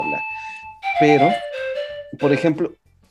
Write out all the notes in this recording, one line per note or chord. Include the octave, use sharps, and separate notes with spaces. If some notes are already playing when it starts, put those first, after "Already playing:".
Already playing: A5
G5
F5
G5
F5
D5
C5
D5
C5